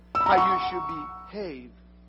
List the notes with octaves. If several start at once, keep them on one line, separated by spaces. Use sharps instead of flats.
E6
B5
A#5
F#5
C#6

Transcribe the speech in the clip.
how you should behave